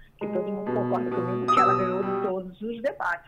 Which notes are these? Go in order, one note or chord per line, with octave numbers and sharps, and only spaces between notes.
G#3
B2
B2
D#6
B2 E6
G3